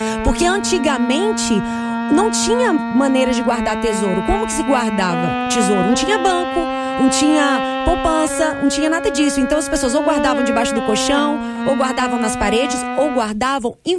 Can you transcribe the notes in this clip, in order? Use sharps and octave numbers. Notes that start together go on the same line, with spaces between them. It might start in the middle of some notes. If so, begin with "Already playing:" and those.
Already playing: A3
A#3
A3
B3
C4
C#4
D4
C#4
C4
A#3
A#3
B3